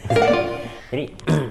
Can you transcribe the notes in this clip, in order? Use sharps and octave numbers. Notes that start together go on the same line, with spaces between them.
F5
A#4
F#5
D5
F4